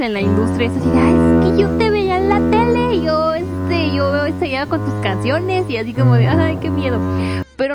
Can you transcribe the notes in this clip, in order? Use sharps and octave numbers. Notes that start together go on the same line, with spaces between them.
F#2
E2
E2
F#2
G#2
B2
F#2
F#2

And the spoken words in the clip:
en la industria. Es así de, ay, es que yo te veía en la tele, yo, este, yo ya con tus canciones y así como de, ay, qué miedo. Pero